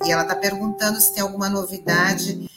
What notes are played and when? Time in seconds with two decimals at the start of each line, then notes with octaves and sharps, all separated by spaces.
0.01 G4 G5
1.86 D#3 F3 F#3 G#3 C4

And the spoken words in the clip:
E ela está perguntando se tem alguma novidade